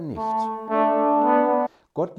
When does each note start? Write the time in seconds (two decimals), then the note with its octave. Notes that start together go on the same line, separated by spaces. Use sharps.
0.17 A3
0.70 A3 D4
1.23 B3